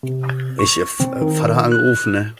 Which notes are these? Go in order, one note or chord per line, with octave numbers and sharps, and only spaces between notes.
C3
C#6
C4
D#3
F#6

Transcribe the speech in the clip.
Ich, äh, äh, Vater angerufen, ne?